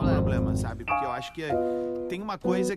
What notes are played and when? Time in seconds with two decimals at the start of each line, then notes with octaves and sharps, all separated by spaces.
0.01 G#1 F2 C4
0.88 F5 G#5 C#6 D#6 D7 E7
1.49 B3 F4 D#5 F5
2.44 F#3 B3